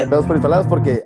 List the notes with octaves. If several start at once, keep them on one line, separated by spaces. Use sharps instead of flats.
C3
F2
B2
D#3
A#2
A2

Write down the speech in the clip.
en pedos por palabras, porque